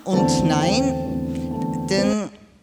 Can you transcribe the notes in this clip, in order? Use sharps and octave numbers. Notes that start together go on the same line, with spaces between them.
E2 D3 A3 C4 A5
E2 D3 A3 C4 G5
E2 D3 A3 C4
E2 D3 A3 C4 A5
C4